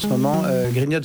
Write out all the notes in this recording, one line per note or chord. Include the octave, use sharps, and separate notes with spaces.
G#3
F#3
B2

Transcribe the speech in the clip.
ce moment euh, grignote